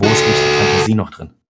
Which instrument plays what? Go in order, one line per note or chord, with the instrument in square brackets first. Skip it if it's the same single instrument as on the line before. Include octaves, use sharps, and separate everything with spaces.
[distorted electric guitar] F#4 A4